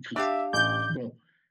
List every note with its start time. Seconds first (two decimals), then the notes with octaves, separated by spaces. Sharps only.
0.16 D4 G4 E5 F5 D6
0.53 A1 D6 G6